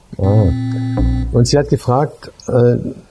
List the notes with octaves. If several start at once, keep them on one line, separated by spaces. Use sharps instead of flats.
A#2 C4
A#1